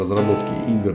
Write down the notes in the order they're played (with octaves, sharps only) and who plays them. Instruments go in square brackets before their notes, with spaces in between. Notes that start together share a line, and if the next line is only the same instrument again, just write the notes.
[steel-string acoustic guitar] C3 G#3 B3 E4 [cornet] A4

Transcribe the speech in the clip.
разработке игр